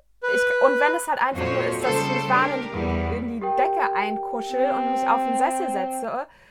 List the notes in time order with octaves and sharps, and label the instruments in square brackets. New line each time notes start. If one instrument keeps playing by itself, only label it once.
[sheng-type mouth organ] B4
[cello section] F2 A#2 F3 F#4 C5 C#5
C#3 G3 A4 C5
D4 G4 A#4
E2 G3 B3
[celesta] G4 A#4 G5
[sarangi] C4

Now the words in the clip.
ich, und wenn es halt einfach nur ist, dass ich mich warm in die, in die Decke einkuschel und mich auf den Sessel setze